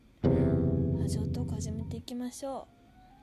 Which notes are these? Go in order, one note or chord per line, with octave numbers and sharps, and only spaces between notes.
F#1 E2 C3